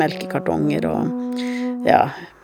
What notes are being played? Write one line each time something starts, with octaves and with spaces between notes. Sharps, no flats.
F#3
G#3
A#3
B3